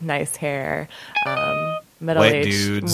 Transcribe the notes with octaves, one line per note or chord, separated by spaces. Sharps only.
G#5
D5
D#5